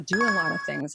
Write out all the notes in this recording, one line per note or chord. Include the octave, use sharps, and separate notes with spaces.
G#6
C#6
G#6